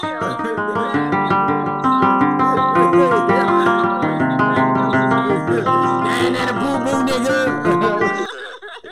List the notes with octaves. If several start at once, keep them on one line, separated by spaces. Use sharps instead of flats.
D#4
A#3
D#4
G#3
A#3
D3
G3
G3
D3
G3
C4
G3
D3
C4
C4
F3
F3
A#3
G3
F4
A#3
G3
D#3
C3
G#3
C3
G3
C3
A#3
D#3
A#2
C4
G3
F4
A#2
G3
A#3
D#4
A#3
A#3
D4
D3
F3
G#3
G4